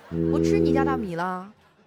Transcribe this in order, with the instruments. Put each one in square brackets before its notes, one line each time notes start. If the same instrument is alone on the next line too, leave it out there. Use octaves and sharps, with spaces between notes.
[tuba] E2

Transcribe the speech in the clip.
我吃你家大米了。